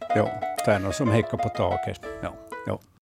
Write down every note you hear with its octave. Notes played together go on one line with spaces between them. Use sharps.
E5
D4 G4 B4 D#5 F5
E5 F#5
E5 F#5
D#5 F5
C#5 D#5
C#5 D#5
F4 G#4 B4 C5 D5
D5 E5
D#5 F5
D#5 F5
E5 F#5
E4 A4 D5 E5
B4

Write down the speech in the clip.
Ja, tärnor som häckar på taket. Ja. Ja.